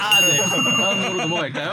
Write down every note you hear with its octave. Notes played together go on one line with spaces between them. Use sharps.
F7